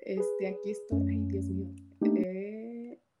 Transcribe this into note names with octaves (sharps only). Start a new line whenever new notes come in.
G#4 B4
F#2 A3 C#4
A3 A#3 D4 D#4 G4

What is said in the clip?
Este, aquí estoy. Ay, Dios mío. Eh,